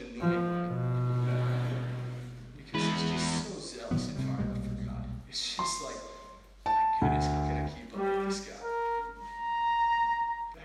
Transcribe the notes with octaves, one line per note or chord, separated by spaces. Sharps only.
F3
B2
E2 E3 G#3 E4 B4
A#2 D#3 F#3 B3
A2 C3 E3 G3
B1 A#2 G3 G#3
C6
A5
D2
G3
A#4
A#5